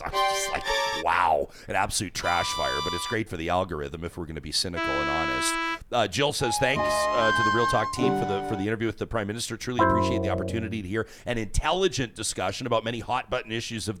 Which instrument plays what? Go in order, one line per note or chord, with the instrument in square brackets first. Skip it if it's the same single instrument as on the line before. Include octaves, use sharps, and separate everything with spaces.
[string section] G4 D5 G5 C6
A4 C#5 A#5 D6 G#6 A6
[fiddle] B5 D6
[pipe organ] E4
[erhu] G#5
[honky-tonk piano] D2 G#5 [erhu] D#5 [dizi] C6
[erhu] G6
[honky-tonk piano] D3 G3 [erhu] F#5
[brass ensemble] F#2 [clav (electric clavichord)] E4 C5